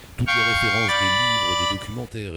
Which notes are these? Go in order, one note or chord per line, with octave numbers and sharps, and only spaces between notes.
F5 G5 C#6
D5 B5 A6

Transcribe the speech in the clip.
Toutes les références des livres, des documentaires